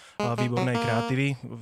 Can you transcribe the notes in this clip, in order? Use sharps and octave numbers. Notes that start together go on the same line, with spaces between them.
G#3
G#3
F#3
A#3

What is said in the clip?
výbornej kreatívy,